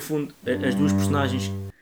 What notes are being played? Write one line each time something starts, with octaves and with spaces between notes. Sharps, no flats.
G2